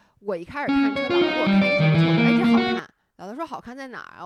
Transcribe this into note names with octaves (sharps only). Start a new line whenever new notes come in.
C#4
C#5
F4
D#4
G3
D5
D#3
E3
A#3
A#3
F#4